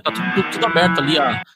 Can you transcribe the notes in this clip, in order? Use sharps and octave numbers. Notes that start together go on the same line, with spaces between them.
A2
B2
D3
D#3
E3
F3
F#3